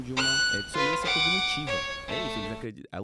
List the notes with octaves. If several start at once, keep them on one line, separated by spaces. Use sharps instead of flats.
F#6
F4 B4
F#5 D6
C#5
A3